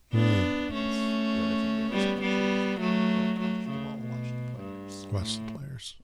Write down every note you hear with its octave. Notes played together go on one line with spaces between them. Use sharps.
B3 D4
A3 C#4
G3 B3
G3 B3
F#3 A3
F#3 A3
C#3
B2
G2
A2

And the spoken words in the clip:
Hmm. That's the other thing we always teach is you don't watch the ball, watch the players. Watch the players.